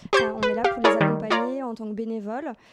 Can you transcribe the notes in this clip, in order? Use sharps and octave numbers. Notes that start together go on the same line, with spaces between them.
G4 C5 C#6 G6
B4
G4 F5
E4 G#4 A#4 C#5 D5
D#3 G3
F4 C#5 D5 A#5